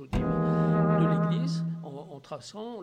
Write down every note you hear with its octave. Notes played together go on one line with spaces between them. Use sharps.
D#2 E3 G#3 B3